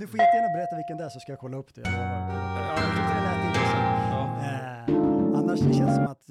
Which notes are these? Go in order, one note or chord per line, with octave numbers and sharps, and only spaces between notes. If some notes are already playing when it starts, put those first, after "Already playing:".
F5
F#2 F#5
G4 A#4
F2 G#2 E5 G5 C6
A#2 G#3 C4
D#3 G#3 D4 D#4 F4 A4
G#3 C#4
F#3 A3
C#3 A#3 C#4 D4 G4
G#3 C#4 F5